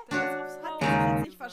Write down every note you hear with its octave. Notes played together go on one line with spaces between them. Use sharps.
D4 F#4 C#5
D#2 C#3 G#3 D#4 F4